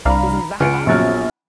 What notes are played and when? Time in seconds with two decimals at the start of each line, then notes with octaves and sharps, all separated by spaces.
0.05 C2 D4 F5 A#5 B5
0.60 C#2 C#3 F6 C#7 D7
0.86 A#1 F3 F#3 B3 C#6 F6 A6